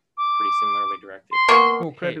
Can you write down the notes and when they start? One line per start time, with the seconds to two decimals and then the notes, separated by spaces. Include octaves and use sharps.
0.17 D6
1.32 C6
1.48 B2 A#3 C#6